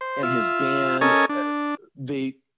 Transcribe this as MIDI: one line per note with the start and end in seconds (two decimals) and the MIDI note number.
0.01 0.22 72
0.23 0.97 65
0.23 0.97 76
1.01 1.25 61
1.01 1.25 69
1.01 1.25 70
1.01 1.25 73
1.01 1.25 75
1.01 1.25 80
1.29 1.75 62